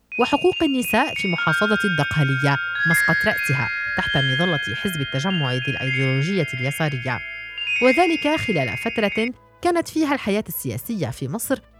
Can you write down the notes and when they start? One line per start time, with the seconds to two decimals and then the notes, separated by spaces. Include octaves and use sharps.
0.12 D#7
0.21 F7
0.53 F7
0.85 D#7
1.16 C#7
1.38 F6
1.48 G6
2.75 G#6
2.91 C7
2.97 A#6
3.39 D#7
4.03 G7
5.30 F7
5.62 D#7
5.87 C7
5.94 C#7
6.57 C7
7.58 F7
7.67 D#7
7.76 C#7
7.85 C7
9.12 C#7